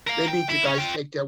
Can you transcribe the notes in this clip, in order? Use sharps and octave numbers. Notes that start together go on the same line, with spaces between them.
A#4 F5
G5
E4
C#4
F4 G5